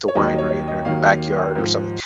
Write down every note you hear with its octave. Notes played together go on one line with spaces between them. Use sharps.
C#5
D#2 D#3 F#3 D#5
D#5
C#5
C#5
D#5
D#2 D#3 F#3 F5
G#2 F3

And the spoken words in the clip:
the winery and they're in the backyard or something.